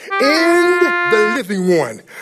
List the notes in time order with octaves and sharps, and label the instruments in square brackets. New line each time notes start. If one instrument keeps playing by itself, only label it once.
[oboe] G4
G#4
G4
F4